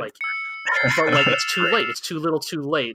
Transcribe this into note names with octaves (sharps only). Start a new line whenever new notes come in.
E6 C#7
F6 A6 C7
E6 F6 C7 C#7 E7 F7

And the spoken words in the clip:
Like, but like it's too right. late. It's too little, too late.